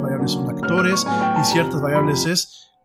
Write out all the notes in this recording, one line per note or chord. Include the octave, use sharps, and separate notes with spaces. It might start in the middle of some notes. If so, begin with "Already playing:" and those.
Already playing: D3 F#3 A#3 C#4
D3 F#3 A#3 C#4
A2 F#3 B3 F6
F6
C#6
A2 F#3 B3 G#5
G5
A5
F2 C3 F3 A#5
F2 C3 F3 B5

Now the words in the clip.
variables son actores y ciertas variables es